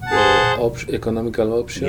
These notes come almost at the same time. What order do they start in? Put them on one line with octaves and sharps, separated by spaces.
F#5 A5 G#4 C5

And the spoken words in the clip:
op- economical option.